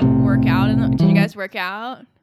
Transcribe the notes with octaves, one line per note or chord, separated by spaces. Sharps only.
B1 A2 C3
E3 G3